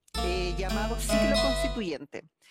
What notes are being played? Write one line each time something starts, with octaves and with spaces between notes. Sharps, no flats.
A#1 A#3 A4
G1
A3 G5
G#3 A3 E5
B3 C6 D#6